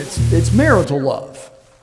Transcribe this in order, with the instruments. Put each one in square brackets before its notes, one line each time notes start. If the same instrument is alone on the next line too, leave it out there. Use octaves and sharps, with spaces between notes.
[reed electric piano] D#2 A#2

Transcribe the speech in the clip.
It's, it's marital love.